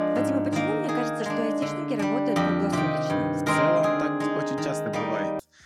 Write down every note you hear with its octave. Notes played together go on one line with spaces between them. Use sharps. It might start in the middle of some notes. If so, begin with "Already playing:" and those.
Already playing: F3 G#3 D4
G#2
D#3 A#3
D#3 G#4
G#3 D4
D3
G3 D4
F2 G4
C3 D#3 G4
G2
D#3 G#3 C4 D#4 A#4
D3 G#4
G#3 D#4
D#3
G3 A#3 D#4